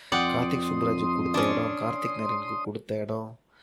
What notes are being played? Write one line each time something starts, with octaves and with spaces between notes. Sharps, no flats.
F2 D5 F#5 G5 C6 D#6
C#4 D4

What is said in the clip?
கார்த்திக் சுப்ராஜுக்கு கொடுத்த இடம் கார்த்திக் நரேனுக்கு கொடுத்த இடம்